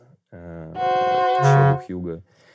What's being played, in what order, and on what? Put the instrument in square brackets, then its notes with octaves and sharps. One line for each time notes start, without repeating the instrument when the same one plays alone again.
[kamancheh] F#4 C5
[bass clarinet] C#3